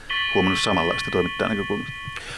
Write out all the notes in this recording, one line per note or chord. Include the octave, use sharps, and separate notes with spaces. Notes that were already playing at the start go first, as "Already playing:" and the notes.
C#6 A6 B6 D#7 F#7 G7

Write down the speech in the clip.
huomannut samanlaista toimittajan näkökulmasta?